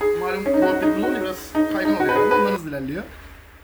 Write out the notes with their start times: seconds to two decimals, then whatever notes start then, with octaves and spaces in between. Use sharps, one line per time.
0.01 G#4
0.46 C#4
0.54 D#4
0.62 F#4
0.82 D#4
1.03 F#4
1.55 D#4
1.85 D#4
2.00 F#4
2.09 B4
2.15 G#4
2.31 B4